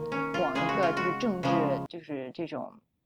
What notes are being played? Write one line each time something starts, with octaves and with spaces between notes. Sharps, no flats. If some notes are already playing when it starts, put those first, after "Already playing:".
Already playing: D#3 A#3
C#4
F4
C#3 G#3 G#4
F#4
F4
F#4
C#3 F3 G#3